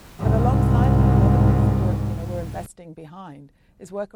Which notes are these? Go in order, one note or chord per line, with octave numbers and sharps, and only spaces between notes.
C2 G#2